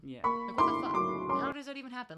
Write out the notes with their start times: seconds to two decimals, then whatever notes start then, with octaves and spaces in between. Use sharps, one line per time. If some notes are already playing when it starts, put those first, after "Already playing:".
0.23 A#3 B5 C#6
0.58 E4 C6 D6
0.94 F#3 C6 D6
1.29 C#4 C6 D6